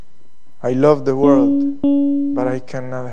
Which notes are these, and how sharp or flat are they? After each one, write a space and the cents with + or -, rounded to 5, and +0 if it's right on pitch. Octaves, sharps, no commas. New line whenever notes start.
C#4 +20
C#4 +30